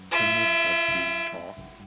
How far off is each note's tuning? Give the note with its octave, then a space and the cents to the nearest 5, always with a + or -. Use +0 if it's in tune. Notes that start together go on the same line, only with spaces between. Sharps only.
F4 -45 E5 +0